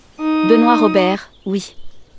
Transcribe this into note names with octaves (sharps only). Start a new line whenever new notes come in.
D#4 D#6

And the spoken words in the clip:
Benoît Robert, oui